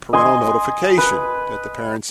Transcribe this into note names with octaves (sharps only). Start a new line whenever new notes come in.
D#5 G#5 C6
B4